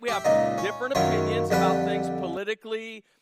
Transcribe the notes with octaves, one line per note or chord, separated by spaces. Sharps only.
G4 E5
C#2 A#2 D#4
C#4
F#2 D#3 E4 F4 C#5
F2 D3 G3 B4 A5 B5